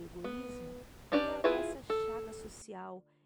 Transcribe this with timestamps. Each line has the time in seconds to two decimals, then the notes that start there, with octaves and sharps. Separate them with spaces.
0.24 B3
1.12 C#4 D4 G4 B4 D5
1.44 E4 F4 G#4 B4 E5
1.90 A4